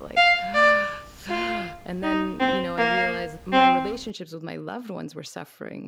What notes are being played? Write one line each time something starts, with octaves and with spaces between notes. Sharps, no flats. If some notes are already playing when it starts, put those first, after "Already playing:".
F5
D5
F4
D#4
C4
A#3
C4